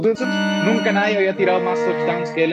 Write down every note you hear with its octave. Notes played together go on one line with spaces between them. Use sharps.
G3 D4 D#4 F#6
D#3 A#3